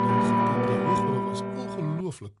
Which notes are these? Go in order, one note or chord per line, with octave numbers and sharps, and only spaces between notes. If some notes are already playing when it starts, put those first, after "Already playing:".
Already playing: A#2 G3 B3 B5
A#1
A#2
A#2
B3
G3
G3 B5